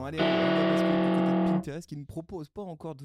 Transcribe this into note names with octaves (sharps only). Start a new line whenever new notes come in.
F#3 E4